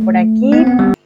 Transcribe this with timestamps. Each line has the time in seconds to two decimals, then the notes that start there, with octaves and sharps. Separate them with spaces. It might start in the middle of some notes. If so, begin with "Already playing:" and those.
Already playing: A3
0.52 B3
0.60 C4
0.67 B3
0.79 G3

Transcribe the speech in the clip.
por aquí.